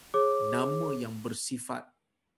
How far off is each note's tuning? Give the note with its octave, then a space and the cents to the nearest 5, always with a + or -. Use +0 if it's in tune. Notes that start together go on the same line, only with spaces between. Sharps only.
G#4 +0 C#5 -30 D6 +0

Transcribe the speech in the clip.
nama yang bersifat